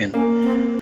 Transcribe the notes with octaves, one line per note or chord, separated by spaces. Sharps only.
A#3 C#4
C4